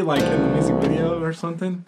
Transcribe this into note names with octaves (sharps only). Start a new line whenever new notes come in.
C2 E3 F3 A3 D4 F#4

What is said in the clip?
like in the music video or something.